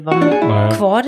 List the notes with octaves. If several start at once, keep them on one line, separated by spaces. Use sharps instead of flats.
F#4
D4
G#4
E4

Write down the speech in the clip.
vara Nej. kvar